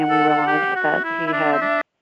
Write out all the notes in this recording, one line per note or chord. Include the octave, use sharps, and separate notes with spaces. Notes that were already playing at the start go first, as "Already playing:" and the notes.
Already playing: F#5
A4
A4
G4
F#4
E4 E5
E4
D4
C4
D4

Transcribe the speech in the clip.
And we realized that he had